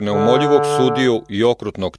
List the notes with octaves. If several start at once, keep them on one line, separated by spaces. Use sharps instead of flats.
D3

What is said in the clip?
neumoljivog sudiju i okrutnog